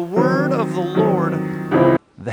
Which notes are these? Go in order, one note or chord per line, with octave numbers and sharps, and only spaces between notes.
D#3 F#3 C4
D#3 F#3 C4
C#2 C#3 E3 C4 D#4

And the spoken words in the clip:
word of the Lord, the